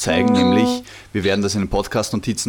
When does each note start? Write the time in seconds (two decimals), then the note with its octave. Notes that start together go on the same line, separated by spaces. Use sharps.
0.09 B3